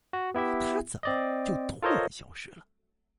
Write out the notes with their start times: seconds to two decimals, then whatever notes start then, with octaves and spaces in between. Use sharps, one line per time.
0.13 F#4
0.34 B3 E4 G4 E5
1.03 C4 D5 D#5
1.82 F4 A4 A#4 C5 C#5 D#5